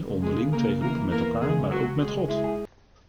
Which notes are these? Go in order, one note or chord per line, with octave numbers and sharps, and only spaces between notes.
C#2
C#2 G#3 G#4
C#3
C#3 A#3 A#4
C#3
E3 A#3 A#4
E3
A#3 B3 A#4
E2
C#3 G#3 G#4
E2
C#2 F#3 F#4
C#2
C#2 G#3 G#4
C#2
G#3 E4 G#4
G#4